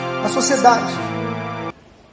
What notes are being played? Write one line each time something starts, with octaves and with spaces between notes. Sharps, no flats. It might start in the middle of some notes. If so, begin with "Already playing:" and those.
Already playing: C3 F3 C4 F4 D6 F6
D6
A2 E3 A#3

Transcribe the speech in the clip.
a sociedade.